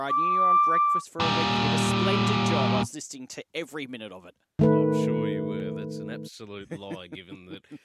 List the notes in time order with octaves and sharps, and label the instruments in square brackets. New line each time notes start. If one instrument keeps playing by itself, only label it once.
[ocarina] D6
[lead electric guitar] A#2 G3
[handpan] D#3 A3 B4